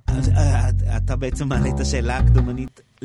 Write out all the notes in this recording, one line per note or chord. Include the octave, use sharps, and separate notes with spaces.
C3
F#1
C4
C#2
A#1
B3